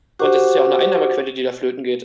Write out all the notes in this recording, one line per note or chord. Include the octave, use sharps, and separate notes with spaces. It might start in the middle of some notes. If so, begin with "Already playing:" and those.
F#4 G4 C5 F#5 C#6 D6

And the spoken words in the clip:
Und das ist ja auch eine Einnahmequelle, die da flöten geht.